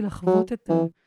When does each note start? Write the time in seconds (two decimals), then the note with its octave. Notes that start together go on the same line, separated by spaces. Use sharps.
0.27 F#3
0.70 E3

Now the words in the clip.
לחוות את